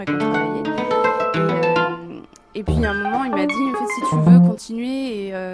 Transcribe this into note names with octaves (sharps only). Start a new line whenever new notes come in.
D3
A3
F#5
D#4
B3
A4
C5
E5
E3
B3
A5
F4
D#2
G6
G5
D4
C#6
G#4
C6
D#3
F3